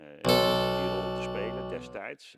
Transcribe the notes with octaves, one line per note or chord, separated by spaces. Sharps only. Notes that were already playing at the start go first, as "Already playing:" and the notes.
B1 A4